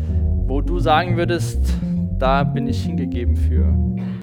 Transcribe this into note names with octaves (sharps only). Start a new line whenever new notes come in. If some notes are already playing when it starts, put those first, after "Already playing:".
Already playing: D#2
F#2
F#1
F#1
F#1
C#4
A#2
F#3
A#2
A#2
A#2
C2
F3
F3
F#2
F#1
F3
C#3
A#3
F#2
F3
C4
D#2
D#2
D#2
F#3
A#2
F#3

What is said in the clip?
wo du sagen würdest, da bin ich hingegeben für,